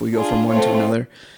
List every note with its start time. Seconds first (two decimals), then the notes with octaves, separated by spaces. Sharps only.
0.14 D4 F4 G#4
0.48 A3 C4 F4 C#5